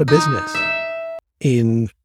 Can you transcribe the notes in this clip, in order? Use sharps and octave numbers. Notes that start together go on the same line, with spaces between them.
D#4
E5